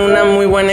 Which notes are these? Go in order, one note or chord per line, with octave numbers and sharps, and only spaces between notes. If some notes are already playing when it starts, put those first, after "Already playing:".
A4
E4
E5